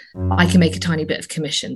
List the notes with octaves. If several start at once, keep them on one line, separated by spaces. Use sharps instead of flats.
F#2